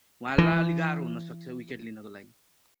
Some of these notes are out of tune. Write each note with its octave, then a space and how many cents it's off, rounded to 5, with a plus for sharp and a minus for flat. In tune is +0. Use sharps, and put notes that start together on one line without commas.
E3 +35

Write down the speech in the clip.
उहाँलाई अलिक गाह्रो हुनसक्छ विकेट लिनको लागि।